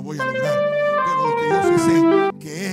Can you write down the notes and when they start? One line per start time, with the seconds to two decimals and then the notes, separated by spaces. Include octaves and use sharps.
0.19 C5
0.34 C5
0.45 D5
0.72 D5
0.93 D5
0.98 C5
1.25 A#4
1.37 A#4
1.51 G4
1.64 F4
1.77 E4
1.94 E4
2.11 G4